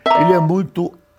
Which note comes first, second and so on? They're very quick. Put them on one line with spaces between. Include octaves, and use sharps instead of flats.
E5 A#5 D5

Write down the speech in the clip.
ele é muito